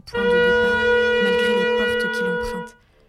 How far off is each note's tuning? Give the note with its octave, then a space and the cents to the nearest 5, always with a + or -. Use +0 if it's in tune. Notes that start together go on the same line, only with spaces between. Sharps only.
A3 +20 B4 -35